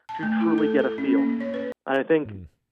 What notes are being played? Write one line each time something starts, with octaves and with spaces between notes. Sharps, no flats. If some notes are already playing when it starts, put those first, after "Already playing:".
A5
A3
E4
A4
A4
C#4
A#3
C#5
B4